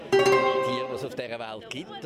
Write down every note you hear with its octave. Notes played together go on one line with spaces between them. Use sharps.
G4
C#5
G4
C5